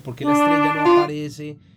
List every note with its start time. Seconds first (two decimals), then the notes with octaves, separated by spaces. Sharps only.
0.24 D4
0.85 F4